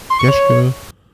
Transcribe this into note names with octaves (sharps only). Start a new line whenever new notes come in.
C6
C#6
C#5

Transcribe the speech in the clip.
Geschke,